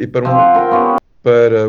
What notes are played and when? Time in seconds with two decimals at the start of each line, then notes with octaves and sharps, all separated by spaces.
0.25 F3 C4
0.39 F#5
0.54 F4 A#4 G5 C6
0.71 B3 C#4 F4 G4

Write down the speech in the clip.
E para, um, para